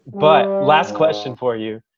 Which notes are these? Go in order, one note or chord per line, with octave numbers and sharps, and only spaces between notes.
G3
G#2